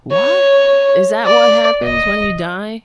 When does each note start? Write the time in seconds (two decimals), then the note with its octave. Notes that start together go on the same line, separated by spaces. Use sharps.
0.12 C#5
1.26 D5
1.83 D#5